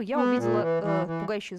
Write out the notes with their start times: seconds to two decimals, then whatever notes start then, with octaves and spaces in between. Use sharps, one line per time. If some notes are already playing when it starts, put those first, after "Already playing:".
0.15 B3
0.38 A#2
0.61 E3
0.83 E3
1.06 E3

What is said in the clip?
я увидела э, пугающий